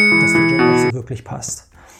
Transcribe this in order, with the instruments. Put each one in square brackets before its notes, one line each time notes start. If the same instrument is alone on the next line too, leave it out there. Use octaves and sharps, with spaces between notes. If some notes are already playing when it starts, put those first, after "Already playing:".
Already playing: [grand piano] G#3 [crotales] C#7
[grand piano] E3
E3
B2